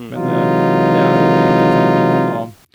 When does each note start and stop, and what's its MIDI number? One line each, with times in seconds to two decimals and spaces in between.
0.17 2.48 48
0.17 2.48 52
0.17 2.48 54
0.17 2.48 56
0.17 2.48 63
0.17 2.48 65